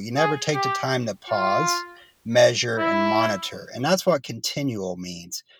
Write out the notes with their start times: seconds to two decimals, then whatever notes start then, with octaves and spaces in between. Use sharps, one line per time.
0.17 G#4
0.54 G4
1.30 F4
2.78 E4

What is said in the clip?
You never take the time to pause, measure, and monitor. And that's what continual means.